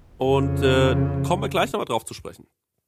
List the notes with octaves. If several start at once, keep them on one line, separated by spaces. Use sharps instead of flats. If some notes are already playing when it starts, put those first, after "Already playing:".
F2 C#3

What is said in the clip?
und äh, kommen wir gleich nochmal drauf zu sprechen.